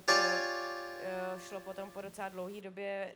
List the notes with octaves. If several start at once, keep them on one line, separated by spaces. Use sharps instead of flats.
F4 G4 C#5 D5 G#5 C#6